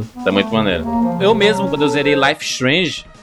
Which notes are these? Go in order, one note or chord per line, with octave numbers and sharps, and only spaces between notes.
B3
A3
C#3
D#2
A#3
F3
C3
F#3
C#4
A4
C5